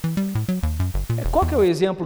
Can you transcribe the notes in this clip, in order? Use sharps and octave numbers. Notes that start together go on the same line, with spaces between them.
E3
G3
A2
F#3
D#2
F#2
G1
A#2
E1
E2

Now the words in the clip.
É, qual que é o exemplo